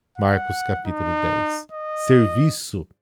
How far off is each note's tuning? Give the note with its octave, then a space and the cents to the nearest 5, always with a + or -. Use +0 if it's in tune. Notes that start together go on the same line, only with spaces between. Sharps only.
F#5 -5
D#4 -35
D#5 -15